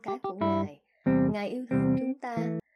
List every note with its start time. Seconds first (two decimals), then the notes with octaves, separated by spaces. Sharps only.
0.08 G4
0.24 G4
0.41 G2 G3 E4
1.06 E2 C3 G3 C4
1.71 E2 C3 G3 C4
2.37 E3 A3